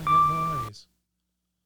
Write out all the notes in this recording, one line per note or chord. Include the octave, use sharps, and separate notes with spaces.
D6